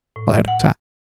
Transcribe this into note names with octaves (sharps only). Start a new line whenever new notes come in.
A2
F#5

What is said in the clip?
Joder, o sea,